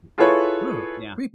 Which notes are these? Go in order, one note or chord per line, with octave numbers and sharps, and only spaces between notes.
E4 F4 G#4 A4 B4 C#5